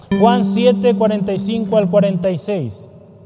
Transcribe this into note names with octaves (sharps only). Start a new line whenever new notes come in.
G3
F3